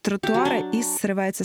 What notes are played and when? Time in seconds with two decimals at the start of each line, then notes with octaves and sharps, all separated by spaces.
0.23 G4
0.34 F#3
0.45 D4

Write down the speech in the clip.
тротуара и срывается